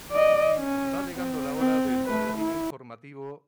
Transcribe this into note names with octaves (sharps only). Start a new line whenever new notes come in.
D5 D#5
C#4
C4
C4
A3 B4
E4